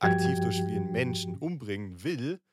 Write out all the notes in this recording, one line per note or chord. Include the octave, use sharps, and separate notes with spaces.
G2 F3 F#4 G4 G5 G#6